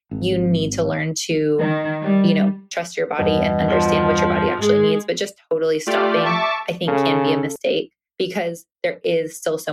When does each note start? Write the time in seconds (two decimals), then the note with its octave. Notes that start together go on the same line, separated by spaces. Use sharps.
0.11 G#1
1.59 D#3
2.02 G3
3.19 E2 G2 B2
3.68 F3
4.58 G#2 G#3 G#4
5.86 A3 F4 G4 D5
6.25 E5 A5 C#6 D6
6.88 C#3 A4